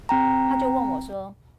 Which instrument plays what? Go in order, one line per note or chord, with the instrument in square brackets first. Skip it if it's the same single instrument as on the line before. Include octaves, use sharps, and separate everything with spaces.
[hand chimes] C4 G5 A#5